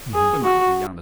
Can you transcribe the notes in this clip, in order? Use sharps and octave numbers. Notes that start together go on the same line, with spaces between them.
G#4
F#4